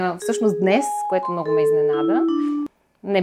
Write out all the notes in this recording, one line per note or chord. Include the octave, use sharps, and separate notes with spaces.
G#4
G#5
C6
A4
E4
D4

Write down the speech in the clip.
всъщност днес, което много ме изненада. Не